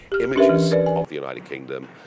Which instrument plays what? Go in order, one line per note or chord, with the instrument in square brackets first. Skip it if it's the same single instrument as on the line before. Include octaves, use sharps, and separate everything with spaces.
[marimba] G4 F6
C#4 D4 G4 A#4 B4 E5
E3
A#4 B4 D5
G#5